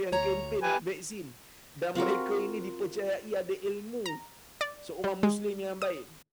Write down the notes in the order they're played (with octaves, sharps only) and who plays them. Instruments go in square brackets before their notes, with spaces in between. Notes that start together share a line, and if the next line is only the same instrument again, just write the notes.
[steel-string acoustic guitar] D2 C#5 A#5
[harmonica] G4 B4 G#5
[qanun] C4 F4 F#4 A#4
[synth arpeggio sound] A#5
D5
G3
G#3
D#6